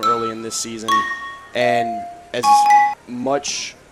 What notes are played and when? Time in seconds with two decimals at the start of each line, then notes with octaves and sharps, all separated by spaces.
0.03 E6
0.88 C#6 A#6
1.61 F5
2.43 G#5 C#6
2.66 G#5 B6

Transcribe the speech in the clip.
early in this season, and as much